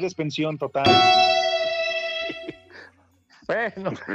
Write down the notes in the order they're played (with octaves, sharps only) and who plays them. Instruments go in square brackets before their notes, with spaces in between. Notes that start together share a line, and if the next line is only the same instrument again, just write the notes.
[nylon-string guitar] F#4 [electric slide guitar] E5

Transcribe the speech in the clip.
des pensión total. Bueno,